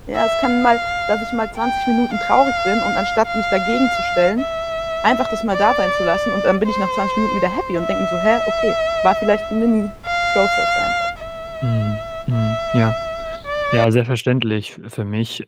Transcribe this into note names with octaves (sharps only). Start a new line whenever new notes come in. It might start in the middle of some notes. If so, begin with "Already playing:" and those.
E5
F5
G5
F5
F5
E5
D5
C5
E5
F5
E5
E5
D5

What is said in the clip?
Ja, es kann mal dass ich mal 20 Minuten traurig bin und anstatt mich dagegen zu stellen, einfach das mal da sein zu lassen und dann bin ich nach 20 Minuten wieder happy und denke mir so: „Hä, okay, war vielleicht 'n Mini-Process einfach.“ Mhm. Mhm. Ja. Ja, sehr verständlich für mich.